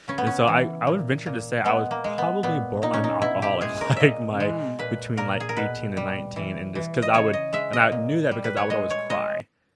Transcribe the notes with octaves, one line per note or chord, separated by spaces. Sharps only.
C#3 C#4
B3
C#4
E3
A#2
A#2
G#3 B3
A#3
G#3
B3
A#2 B3
A#2 D#4
C#4
D#4
B2 E4
G4
G#3 G#4
A#4
A#2 D#5 E5
G#3
A#2 B4
A#2 A#4
G#4
A#4
B2 B4
G3
E3
E3
D#5
C#3 C#5
D#5
G#3 E5
D#5
A#2
G3
B4
C#5
G#3 D#5
C#5
G#3 D#5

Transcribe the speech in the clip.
And so I, I would venture to say I was probably borderline alcoholic, like my Mm. between like 18 and 19, and just because I would, and I knew that because I would always cry.